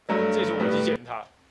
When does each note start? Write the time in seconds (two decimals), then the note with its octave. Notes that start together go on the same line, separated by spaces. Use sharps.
0.09 G2 F#3 A3
0.60 A2 G3 B3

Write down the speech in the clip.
这次我去见他，